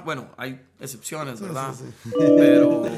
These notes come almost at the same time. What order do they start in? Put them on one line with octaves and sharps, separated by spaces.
B4 D4 D#5 D5 E4